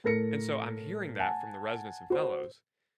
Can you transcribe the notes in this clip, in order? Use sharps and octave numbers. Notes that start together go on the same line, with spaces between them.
A2 A4 A#4 A#6 C#7
F#5 G#5 A5
F#4 C5